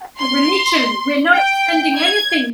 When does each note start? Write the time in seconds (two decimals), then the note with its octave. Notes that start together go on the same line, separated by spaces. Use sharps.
0.18 C6
1.33 G5
1.95 G#6